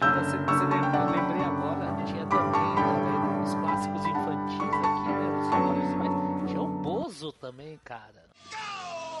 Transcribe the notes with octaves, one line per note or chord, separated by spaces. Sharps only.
F#1 F#2 D3 E6 G6
F#1 F#2 D3 C#6 E6
A5 C#6
G5
F#1 F#2 D3 D5 F#5
C#6
G5 B5
F#1 F#2 D3 A5 C#6
A1 G2 D3 G3
A1 G2 D3 G3 B5 D6
A5 C#6
A1 G2 D3 G3 G5 B5
A1 G2 D3 G3
G2 D3 G3 G5 B5
B5
G2 D3 G3 F#5 A5
G2 D3 G3 C#6
B5
A5 C#6
G2 D3 G3
F#2 D3 F#3 B3 A5 C#6
F#2 D3 F#3 B3
F#2 D3 F#3 B3